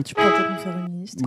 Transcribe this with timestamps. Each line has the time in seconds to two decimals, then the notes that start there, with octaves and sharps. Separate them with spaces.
0.18 E4 G#4